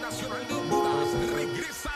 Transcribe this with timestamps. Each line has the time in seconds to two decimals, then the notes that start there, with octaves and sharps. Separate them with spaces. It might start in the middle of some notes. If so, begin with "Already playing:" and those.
Already playing: D#4
0.11 B2
0.31 B3
0.50 B2 D4 F4
0.71 B3 F4 G#4
0.92 D3
1.13 G3 B3
1.32 D3